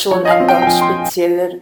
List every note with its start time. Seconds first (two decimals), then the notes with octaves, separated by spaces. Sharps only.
0.11 F3 C#5
0.25 D#5
0.30 F5
0.39 C4 F4
0.48 G5
0.62 G5
0.67 F3 G#5
0.81 C6